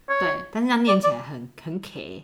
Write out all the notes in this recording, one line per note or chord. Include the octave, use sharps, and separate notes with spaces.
C#5
D5
D5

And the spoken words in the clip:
对，但是这样念起来很很 K。